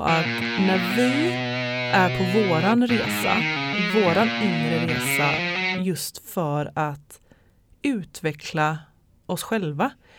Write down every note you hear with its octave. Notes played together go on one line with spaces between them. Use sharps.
F3
A#2
A#2
G#2
A#2
B2
A#2
G#2
F#3
D#3
C#3
G#3
F#3
G#2
A#2
B2
C#3
D#3
F3
F#3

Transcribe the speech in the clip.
att när vi är på våran resa, våran inre resa just för att utveckla oss själva,